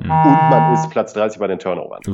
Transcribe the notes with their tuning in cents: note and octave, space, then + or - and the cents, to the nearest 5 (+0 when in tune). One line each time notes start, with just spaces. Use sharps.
D#3 +30